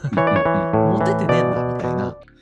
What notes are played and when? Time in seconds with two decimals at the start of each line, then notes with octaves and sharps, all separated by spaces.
0.17 E3 C#5
0.27 D5
0.36 C#5
0.45 E3
0.73 A2
1.01 E3
1.29 B2 D5
1.56 B2
1.84 B2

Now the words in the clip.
うんうんうん。持ててねえんだみたいな。